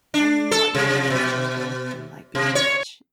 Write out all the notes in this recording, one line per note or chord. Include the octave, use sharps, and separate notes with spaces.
D4
A4
C3
B2
C3
C#5